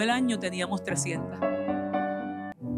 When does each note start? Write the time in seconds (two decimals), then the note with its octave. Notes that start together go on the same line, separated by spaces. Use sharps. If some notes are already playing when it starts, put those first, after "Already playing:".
Already playing: C#5 E5
0.11 F#2
0.38 F#2
0.64 F#2
0.90 C#3
1.16 F#2
1.42 G2 C#5 E5
1.68 G2 D5 F#5
1.93 G2 D5 F#5
2.20 G2